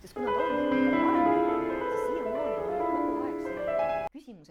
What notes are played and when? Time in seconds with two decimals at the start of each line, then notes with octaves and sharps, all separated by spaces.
0.16 G#4
0.27 B4
0.38 C5
0.49 D4
0.60 C4
0.71 C4
0.82 D4
0.93 E4
1.04 E4
1.15 F4
1.25 G#4
1.48 A4
1.70 C5
1.80 B4
1.92 A4
2.03 B4
2.25 E5
2.35 D5
2.46 A4
2.58 G#4
2.69 F4
2.80 E4
2.90 D4
3.45 C5
3.57 D5
3.67 E5
3.79 G#5
3.89 G#5